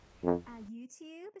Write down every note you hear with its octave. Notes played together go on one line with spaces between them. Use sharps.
F2